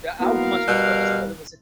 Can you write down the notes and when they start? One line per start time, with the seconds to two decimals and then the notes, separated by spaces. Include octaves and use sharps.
0.20 A#3 B3 E4 F#4 A#4 F5
0.68 B2 G3 F#6